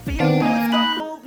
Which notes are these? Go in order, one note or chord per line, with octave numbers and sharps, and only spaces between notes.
D#3 B3 C4 D5 A5
A#3 G#5
B5 F#6